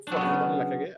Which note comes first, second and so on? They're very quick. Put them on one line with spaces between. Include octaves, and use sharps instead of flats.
D4 F#3 B3 C#3